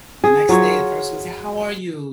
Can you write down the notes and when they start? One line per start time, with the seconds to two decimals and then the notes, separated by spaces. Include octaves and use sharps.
0.24 G#4
0.49 F#3 F4 C#5